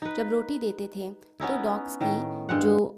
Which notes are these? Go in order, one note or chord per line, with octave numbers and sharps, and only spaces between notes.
D#4 B4
B3 C#4 D#4 E4
A2 D#3
G2 G#3 F#5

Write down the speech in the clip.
जब रोटी देते थे तो डॉग्स की जो